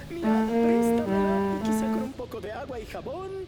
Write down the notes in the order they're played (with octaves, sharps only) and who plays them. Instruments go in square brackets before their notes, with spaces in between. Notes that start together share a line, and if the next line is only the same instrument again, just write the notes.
[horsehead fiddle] A3
A#3
G3
A3